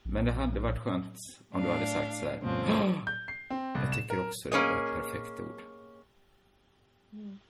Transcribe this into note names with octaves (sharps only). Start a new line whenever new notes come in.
A#1
A2 D4 F5
D2 G2 B2 F3 C4 C#4
G6
C7
C4
C2
E7
A#4
A#3 C#4 G#4 D#5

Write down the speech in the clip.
Men det hade varit skönt om du hade sagt så här. "Åh, Jag tycker också det var ett perfekt ord. Mm.